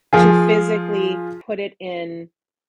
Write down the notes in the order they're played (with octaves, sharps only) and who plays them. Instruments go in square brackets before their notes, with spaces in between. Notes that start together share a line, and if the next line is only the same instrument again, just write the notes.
[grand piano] F3 F4 G#4